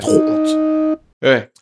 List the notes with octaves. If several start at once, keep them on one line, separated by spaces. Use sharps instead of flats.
D#4